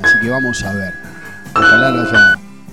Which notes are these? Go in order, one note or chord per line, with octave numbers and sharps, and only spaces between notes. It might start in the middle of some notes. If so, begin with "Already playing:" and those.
G#6
E6
F#6
F#6